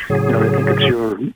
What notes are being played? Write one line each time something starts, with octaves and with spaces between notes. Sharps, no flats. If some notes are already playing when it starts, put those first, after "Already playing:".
A2 C#3 F#3 G#4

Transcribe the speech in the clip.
you know you think it's your